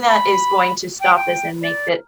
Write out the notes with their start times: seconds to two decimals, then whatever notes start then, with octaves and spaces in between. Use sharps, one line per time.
0.08 B5
1.01 G5
1.16 G5
1.62 D5